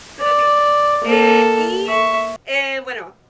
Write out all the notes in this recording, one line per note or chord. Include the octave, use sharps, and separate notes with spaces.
D5
A#3 A4
E5 C#6